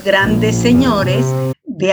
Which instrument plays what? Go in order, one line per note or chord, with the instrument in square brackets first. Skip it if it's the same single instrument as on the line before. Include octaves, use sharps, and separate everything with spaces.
[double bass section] A#1
E2
C3